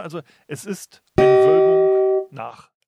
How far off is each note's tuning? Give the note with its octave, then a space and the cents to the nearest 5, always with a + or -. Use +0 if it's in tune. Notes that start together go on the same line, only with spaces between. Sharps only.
G4 -40 D#5 +0